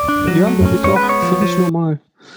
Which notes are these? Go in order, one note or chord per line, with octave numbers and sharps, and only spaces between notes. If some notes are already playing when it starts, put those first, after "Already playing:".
Already playing: D5
D4
F#3
A3
C#4
G#3 C#5
B4
B3
C#5
F3
F3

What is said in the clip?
ja, der wirkt auch völlig normal.